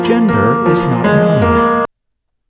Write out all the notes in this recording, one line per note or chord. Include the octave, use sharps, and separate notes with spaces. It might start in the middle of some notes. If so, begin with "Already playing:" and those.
Already playing: F3 A#3
A#3
F3
G#3
A#3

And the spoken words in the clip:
gender is not known.